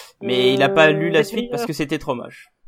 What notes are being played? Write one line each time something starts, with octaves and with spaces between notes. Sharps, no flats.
G3